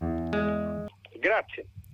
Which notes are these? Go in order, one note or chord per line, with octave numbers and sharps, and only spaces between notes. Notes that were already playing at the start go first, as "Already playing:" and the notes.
Already playing: E2
G#3